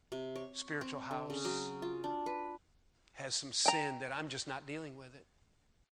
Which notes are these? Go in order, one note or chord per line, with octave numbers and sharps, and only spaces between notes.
C3
C#5
C4
D3
C#3
F#3
F4
D4
B4
G5 A#5